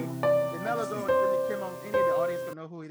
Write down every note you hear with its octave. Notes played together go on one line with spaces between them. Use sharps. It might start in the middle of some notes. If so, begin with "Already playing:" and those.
Already playing: C3 E3
D5
C5
C5